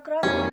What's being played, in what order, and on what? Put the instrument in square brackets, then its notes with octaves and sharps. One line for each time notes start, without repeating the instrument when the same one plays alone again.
[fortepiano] F2 C3 D#3 G3 A#3 [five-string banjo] C#4